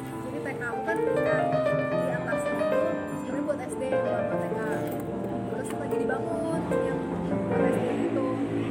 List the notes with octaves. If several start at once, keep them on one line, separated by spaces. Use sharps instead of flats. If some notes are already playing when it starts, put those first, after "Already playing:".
Already playing: A2 C3 G5
A2
A#3
A#3
A3 G5
D#3 A4
A#4
C5
C3 D5
D#5
C3
F5
C3 D#5
D5
C3
D5
F3 D#5
C3
G2 D5
D5
G2
D#5
G2 C5
G2
G2
G2
G2
A3
A#2 C5
D#5
A#2
D5
F3 C5
A3
A#2
A#2
G3
A#2
A3
A#2
A3 A#4
A#2
G2
F3
A#3 C5
F3
F2
G3
F2 A#4
C5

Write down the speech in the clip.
jadi TK aku kan tingkat di atasnya itu sebenarnya buat SD bukan buat TK terus lagi dibangun yang buat SD itu.